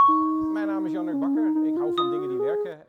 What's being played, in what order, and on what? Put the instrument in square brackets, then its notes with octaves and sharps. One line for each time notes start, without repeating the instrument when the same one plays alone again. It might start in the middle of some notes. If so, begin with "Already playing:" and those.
Already playing: [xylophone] C#6
[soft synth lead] D#4
C#4
D#4
D#4
F4
[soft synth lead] F4 [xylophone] D#6
[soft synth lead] F#4
G#4